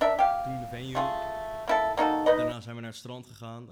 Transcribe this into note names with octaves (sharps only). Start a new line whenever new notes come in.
D4 A#4 E5
G4 F5
A3 F4 G#4
A#3 E4 A4
A#3 D#4 F#4 A4
D#4 B4 D#5